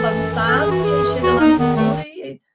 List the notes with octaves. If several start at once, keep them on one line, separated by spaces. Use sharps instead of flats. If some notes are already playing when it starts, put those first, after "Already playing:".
Already playing: E3 A4
F#2
E3
F#2 A4
G#4
E3 F#4
F#2 G#4
E3
E2 F#4
E2 D#4
D#3 B3
E2 A3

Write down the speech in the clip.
bagunçado e aí chega lá no futuro e